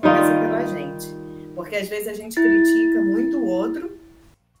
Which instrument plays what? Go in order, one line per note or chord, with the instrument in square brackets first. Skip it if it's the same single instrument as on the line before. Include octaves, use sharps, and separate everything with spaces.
[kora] D#3 G3 D#4 F4
[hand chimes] E4 A6